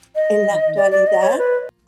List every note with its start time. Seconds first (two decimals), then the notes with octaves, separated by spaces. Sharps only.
0.15 D#5
0.77 D5
0.92 D5
1.07 D#5
1.23 C#5
1.32 C5
1.38 B4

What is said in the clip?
En la actualidad,